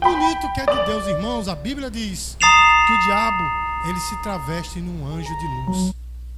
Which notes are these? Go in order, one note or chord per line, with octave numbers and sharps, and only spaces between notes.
G5 B5
D5 F#7
A#5 D#6 A6 C7 E7 F7
G#4
A#5
A#5
F#3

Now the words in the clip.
bonito que é de Deus, irmãos. A Bíblia diz que o diabo ele se traveste num anjo de luz.